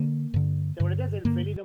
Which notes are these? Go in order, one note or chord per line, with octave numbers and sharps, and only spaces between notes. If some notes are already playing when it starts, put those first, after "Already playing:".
Already playing: D3 A#3
G2 D3
G2 D3
G2 D3 A#3